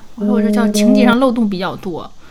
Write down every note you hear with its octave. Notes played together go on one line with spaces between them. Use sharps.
G#3
G#3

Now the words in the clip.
我我这叫情节上漏洞比较多。